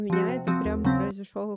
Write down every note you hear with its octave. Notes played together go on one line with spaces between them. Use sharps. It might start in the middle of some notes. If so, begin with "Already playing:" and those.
F3 C4 F#4
C3
F3 C4 F#4
D#2
C#3 F#3 C4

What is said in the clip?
меня это прям произошел